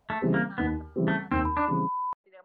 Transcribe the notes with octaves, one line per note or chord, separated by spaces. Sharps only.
A3
C#3 E3 G3 C4
A#3
D#2 B3
C#3 E3 G3 C4
A3
D#2 C4
D4
C#3 E3 G3 C4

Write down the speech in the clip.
gue yang nganggap tem, uh, tem tidak